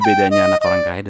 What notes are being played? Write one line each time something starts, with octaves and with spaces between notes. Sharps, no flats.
B5
G5
D#5
D#5
D5